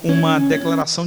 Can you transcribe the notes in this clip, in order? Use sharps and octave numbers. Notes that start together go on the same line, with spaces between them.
C#4
C#4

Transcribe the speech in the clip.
uma declaração